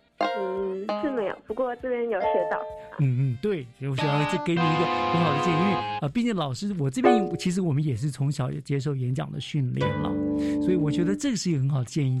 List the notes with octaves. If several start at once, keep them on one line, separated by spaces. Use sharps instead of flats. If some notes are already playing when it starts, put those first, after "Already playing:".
A#4 C5 F5
G#3
A4 C#5 D#5 F5
D4 D#5 G#5
B3 F4 G#4 C5
F4 G#4 D5 F#5
D2 G2 B4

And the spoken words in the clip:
嗯，是没有，不过这边有学到。嗯嗯，对，所以我想要这给你一个很好的建议，因为呃，毕竟老师我这边其实我们也是从小也接受演讲的训练了，所以我觉得这个是一个很好的建议。